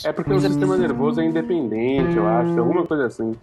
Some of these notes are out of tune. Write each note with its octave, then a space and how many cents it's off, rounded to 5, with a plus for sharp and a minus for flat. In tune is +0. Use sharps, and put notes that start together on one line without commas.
D3 -25
A#3 +30
F3 -45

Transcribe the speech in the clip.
É porque o sistema nervoso é independente, eu acho. Alguma coisa assim.